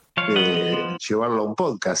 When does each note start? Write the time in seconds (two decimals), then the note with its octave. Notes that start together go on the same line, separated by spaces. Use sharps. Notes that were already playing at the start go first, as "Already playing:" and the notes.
0.17 F3 C#5 F5
0.36 B3 D#5 F#5
0.54 B3
0.73 F3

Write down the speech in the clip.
eh, llevarlo a un podcast.